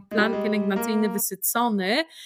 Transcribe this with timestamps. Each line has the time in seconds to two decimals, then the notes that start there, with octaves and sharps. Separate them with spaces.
0.11 G#3
0.18 G3
0.33 G#3
0.76 A#3